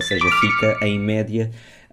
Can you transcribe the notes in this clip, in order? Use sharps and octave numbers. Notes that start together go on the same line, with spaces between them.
A6
B6
D6
F6
C#7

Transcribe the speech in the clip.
seja, fica em média